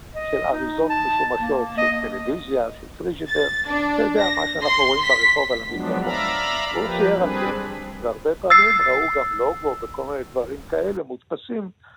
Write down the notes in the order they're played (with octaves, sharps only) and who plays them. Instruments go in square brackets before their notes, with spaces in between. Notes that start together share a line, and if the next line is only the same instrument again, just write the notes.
[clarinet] D#5
D#4
A5
A#3
D#5
[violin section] A6
D4
A#6
C6
B6
[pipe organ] F3 F#3 G#3 B3 D4
D5 E5 F5 A#5 B5
F3 A#3 G4 B4
G3 C4 D4 G#4 B4
[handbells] E6 A6 C7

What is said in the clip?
של אריזות משומשות של טלוויזיה, של פריג'דר, אתה יודע, מה שאנחנו רואים ברחוב על המדרכות. והוא צייר על זה. והרבה פעמים ראו גם לוגו וכל מיני דברים כאלה מודפסים